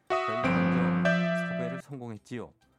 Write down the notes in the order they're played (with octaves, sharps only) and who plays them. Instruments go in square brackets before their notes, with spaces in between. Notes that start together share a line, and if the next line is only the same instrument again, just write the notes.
[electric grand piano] F#4 E5 D#6
[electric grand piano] G1 C4 D7 [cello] F3
[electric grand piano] D5 E5 G6